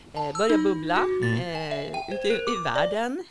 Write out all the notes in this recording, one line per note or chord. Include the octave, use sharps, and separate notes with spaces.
A5
E6
D#4
F#4
A6
G#5
E5
G5
C5
A#4
D6
D5